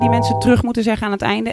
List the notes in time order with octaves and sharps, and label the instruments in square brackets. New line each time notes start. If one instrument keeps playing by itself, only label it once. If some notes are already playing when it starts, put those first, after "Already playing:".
Already playing: [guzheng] G#2 E3 G4